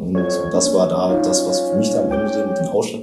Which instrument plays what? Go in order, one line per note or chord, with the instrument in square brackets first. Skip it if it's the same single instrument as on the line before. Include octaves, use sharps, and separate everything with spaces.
[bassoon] F2 [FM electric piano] C#5 G#6
[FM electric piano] A#3 D4 [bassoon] C#4
[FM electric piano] D#4 F4 F5
G5 D6 G6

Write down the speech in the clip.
und, und das war da das, was für mich da am Ende den, den Ausschlag